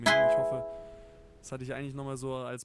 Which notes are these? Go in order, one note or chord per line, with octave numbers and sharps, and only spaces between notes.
E4 G#4 B4 G#5 C6